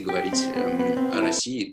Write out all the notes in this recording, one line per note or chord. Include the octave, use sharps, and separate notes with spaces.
G4
C4
B3
B3
C4
E4
A4